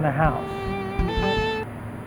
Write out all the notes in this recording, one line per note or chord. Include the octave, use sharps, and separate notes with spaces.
A3 G4
G3
F3
E3 A4
F3
G3
A3